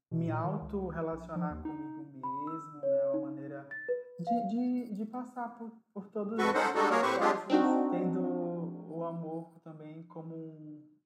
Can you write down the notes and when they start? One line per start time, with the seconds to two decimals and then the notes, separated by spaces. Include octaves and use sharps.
0.11 B2
0.26 A#2
0.44 D#3
0.62 C#2
1.13 A#1
1.36 F3
1.51 D#2
1.65 D#4
2.23 B5
2.47 E6
2.83 C#5
3.14 D#4
3.71 A6
3.89 B4
4.27 F5
6.38 F2 F#4 A4 B4 C#6
6.55 C#4 D#4 A4 C5 F#5
6.75 G3 G#3 D4 D#4 F#4 A4
6.90 A#3 F#4 G#4 A#4 C#5
7.02 A2 C4 G4 B4 C5 C#6
7.20 G#3 C4 D4 F4 G4 G#4
7.50 C4 D4 D#4 F#4